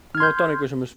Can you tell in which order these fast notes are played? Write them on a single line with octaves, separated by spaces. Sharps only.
F6 G#6 C6 G6